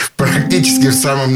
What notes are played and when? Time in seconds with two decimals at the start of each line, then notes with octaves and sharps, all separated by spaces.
0.19 F3
0.28 C4
0.37 A3
0.47 C4